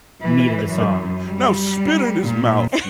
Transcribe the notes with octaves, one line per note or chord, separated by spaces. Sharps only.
E3
F#2
G3
A#2